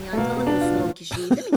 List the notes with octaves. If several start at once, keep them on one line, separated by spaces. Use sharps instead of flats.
A3
B2 A#3
A#3
B2 D4
F4
A2 E3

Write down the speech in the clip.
Yani tanımıyorsun o kişiyi değil mi?